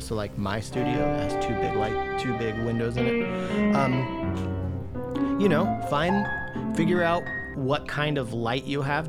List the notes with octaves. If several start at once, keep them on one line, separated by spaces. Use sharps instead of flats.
D3
G4
D#5
A#3
F#3
G#3
F#3
E4
F#2
B3
C#4
A2
F5
C5
G#5
G#6
A3
G#2
A#6
A#6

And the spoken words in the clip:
So like my studio that has two big light, two big windows in it. Um, you know, find, figure out what kind of light you have.